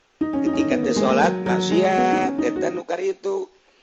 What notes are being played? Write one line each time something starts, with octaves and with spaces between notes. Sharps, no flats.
D#4
C#4
D#4
C#4
D#4
B3
A#3
G#3
A#3
F#3
F#3
G#3
B3
D#4
C#4
D#4
F#4